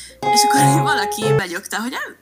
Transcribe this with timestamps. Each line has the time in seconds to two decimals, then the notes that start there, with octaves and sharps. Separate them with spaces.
0.22 G#4
0.55 D2 C#3 G#3
1.22 C#3 A4